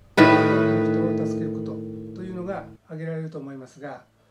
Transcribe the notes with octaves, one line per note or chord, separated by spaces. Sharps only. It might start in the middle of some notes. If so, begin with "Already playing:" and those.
A2 D#3 B4